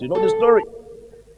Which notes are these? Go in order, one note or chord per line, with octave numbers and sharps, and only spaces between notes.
A4